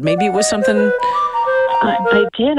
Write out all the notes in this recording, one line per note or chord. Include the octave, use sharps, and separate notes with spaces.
D5
F#5
D#5
C5
B4
B5
D6
A#5
C5
A#5
F5
A#4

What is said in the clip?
Maybe it was something I, I did.